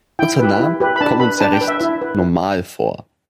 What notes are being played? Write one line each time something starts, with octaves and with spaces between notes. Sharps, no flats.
E4 G5
G4 B4
E4
G4 B4
B5
D4 A5
B4 B5
D4 A5
G5
B4
E5
E4
B4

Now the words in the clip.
unsere Namen kommen uns ja recht normal vor.